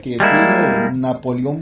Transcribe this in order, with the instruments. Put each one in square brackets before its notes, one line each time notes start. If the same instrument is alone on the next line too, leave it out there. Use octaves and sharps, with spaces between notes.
[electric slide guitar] G3 G#3 A#3 E4